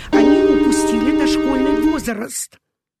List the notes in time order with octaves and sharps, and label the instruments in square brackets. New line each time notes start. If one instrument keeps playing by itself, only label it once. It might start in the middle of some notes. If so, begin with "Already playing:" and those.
[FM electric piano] D4 G4 G#4 [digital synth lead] D#4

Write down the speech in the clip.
Они упустили дошкольный возраст.